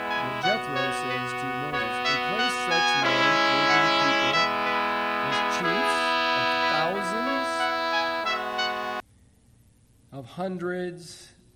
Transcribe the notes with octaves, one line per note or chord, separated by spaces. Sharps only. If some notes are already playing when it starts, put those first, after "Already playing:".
Already playing: G#3 B3 E4
G#5
B3 F#4 F#5
C#5
B4
B3 F#4 C#5
E5
F#5
G#5
G#3 C#4 E4
F#5
G#5
G#3 B3 E4 E5
B4
G#4
B3 E4 G#4
B4
B3 E4
C#5
F#5
G#5
G#3 B3 F#4 E5
F#5